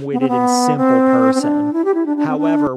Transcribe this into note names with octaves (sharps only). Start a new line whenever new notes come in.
B3
C4
B3
C4
C4
D4
E4
G4
E4
D4
D4
C4
D4